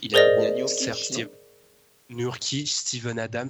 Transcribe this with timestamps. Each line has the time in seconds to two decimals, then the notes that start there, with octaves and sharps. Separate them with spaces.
0.14 G#4 A#4 C5 D5 D#5 A#6